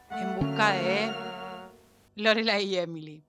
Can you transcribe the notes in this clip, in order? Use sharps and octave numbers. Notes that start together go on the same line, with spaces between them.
A3 F#5
D3 F#3 A#3 C#4 F#4 F6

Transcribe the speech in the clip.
en busca de Lorelai y Emily.